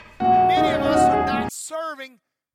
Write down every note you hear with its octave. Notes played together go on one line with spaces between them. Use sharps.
A#1 A#2 A#3 F#4
E1 D#2 C#3 G#3 D#4
C#4
C#4
D#4
E1 D#2 D#3 F#3 F#4
G#4
A#2 A#3